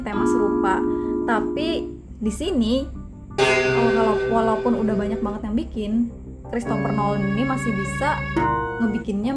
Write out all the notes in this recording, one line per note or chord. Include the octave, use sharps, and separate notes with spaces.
A3 B3 D4 D#4 F4 G#4
B2 G#3 G4
C#3 G3 A3 C#5
A#2 E4 F#5